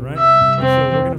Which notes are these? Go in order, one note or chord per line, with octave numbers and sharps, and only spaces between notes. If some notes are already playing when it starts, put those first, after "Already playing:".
E5
C4